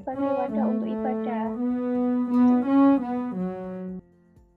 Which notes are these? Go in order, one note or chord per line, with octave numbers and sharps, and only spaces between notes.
C#4
A3
A3
B3
B3
C#4
B3
F#3